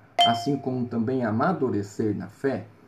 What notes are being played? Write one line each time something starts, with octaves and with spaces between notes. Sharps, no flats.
F5 G7